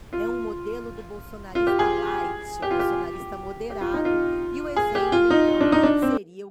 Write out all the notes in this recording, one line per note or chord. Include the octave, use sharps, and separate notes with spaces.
F4
F4
G4
G#4
G4
F4
G4
G4
F4
D#4
F4
G#4
G4
F4
D#4
D4
D#4
D4
C4